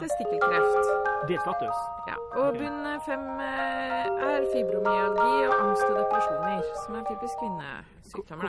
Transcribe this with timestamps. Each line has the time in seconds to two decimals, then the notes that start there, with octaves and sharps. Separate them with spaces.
0.10 D5 F5
0.25 G#4
0.41 C5 G5 D6 F6
0.57 G#4
0.73 C5 G5 D6 F6
0.89 D5
1.05 G#5 D6 G6
1.21 D5
1.36 G#5 D6 G6
1.52 F5
1.68 A#5 D#6
1.84 F5
1.99 A#5 D#6
2.16 A#4
2.31 F5 A#5 D#6 G6
2.47 A#4
2.63 F5 A#5 D#6 G6
2.78 D#5
2.95 G5 A#5
3.10 D#5
3.26 G5 A#5
3.42 D5
3.58 F5 A#5 F6
3.74 D5
3.90 F5 A#5 F6
4.05 G4
4.22 C5 D#5
4.37 G4
4.53 C5 D#5
4.69 G#4
4.85 D#5 A#5 D6 F6
5.00 G#4
5.16 D#5 A#5 D6 F6
5.32 G#4
5.48 C5 G5 D6 G6
5.64 G#4
5.80 C5 G5 D6 G6
5.96 D#5
6.11 G#5 D#6 G6
6.27 D#5
6.43 G#5 D#6 G6
6.59 A#4
6.74 D5 G5 D6
6.90 A#4
7.06 D5 G5 D6
7.22 A#4
7.37 D#5 A#5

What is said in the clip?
testikkelkreft. Det er status. Ja, og okay. bunn fem eh, er fibromyalgi og angst og depresjoner, som er typisk kvinnesykdommer.